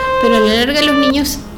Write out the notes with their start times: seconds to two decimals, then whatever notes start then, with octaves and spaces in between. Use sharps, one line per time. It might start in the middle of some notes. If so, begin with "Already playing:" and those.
Already playing: C5
0.79 D5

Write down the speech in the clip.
pero a la larga los niños